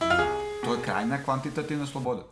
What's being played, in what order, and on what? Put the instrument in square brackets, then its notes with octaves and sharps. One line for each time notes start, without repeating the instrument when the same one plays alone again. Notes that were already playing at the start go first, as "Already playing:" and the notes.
[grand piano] E4
F4
C2 G#4
B2